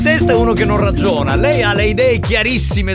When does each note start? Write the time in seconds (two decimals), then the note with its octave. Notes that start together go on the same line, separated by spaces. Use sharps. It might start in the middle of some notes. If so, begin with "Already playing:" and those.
Already playing: A#2 A#3
0.21 F3 F4
0.58 A#2 C4
0.97 A#3 D4
1.34 A#2 F4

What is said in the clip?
testa è uno che non ragiona. Lei ha le idee chiarissime